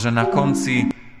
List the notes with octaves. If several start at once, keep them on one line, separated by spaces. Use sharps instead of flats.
F#4 G4 D5 F5 F#5 G#5
G3 C#4
C#4 E4
G#3 B3 C#4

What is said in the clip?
že na konci